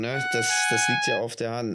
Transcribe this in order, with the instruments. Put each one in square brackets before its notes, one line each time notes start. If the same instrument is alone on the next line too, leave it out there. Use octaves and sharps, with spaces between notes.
[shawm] F#5
[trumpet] G#5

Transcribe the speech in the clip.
Ne? Das, das liegt ja auf der Hand.